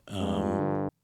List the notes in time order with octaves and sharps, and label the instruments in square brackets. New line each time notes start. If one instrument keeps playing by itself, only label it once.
[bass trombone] G2 [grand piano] G#3
[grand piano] F3
D3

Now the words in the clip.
Um,